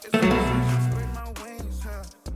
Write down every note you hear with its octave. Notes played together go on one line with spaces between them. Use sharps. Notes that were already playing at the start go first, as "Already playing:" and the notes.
A3
F#3
B2